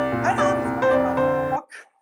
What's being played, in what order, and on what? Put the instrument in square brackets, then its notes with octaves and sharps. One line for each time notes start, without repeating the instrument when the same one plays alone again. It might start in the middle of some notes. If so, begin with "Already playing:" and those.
Already playing: [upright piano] C2 D5
A#2
C2 D5
C2
C5
F2 D5
D3 C5